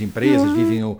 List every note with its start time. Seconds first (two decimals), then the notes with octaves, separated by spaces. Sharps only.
0.23 D4
0.34 C#4
0.44 D4
0.55 E4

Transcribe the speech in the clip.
empresas vivem,